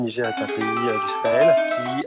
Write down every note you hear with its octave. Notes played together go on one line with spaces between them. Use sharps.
F#5
C#4
G#4
G4
E6
G4
A4
E4
F4
D#4
E5
F#4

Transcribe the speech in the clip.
Niger est un pays du Sahel qui